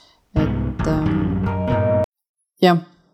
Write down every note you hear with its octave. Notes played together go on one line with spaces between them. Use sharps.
C2 G#2 B3
D1 A#1
A1 F#2 G3
F#2 A#4 D#5 G#5
G2 A#2 B3 D#4 A#4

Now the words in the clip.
et ähm, jah,